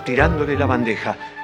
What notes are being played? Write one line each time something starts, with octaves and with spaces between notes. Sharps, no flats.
B4
D2 A#2 G4 D5 A#5 D#6
A#4
G2 C4 G5
D#4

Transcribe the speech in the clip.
tirándole la bandeja.